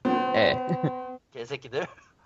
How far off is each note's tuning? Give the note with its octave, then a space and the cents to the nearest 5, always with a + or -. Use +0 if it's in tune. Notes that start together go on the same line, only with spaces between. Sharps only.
B3 +45 C5 +15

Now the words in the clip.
예. 개새끼들